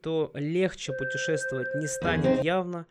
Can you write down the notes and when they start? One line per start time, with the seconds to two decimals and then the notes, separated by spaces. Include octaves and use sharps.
0.88 C5
2.02 E2 G#4
2.24 C4 D#4 C5